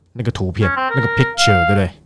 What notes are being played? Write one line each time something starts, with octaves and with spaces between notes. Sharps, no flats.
C#4
C4
A#4
F5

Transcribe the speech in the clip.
那个图片，那个 picture，对不对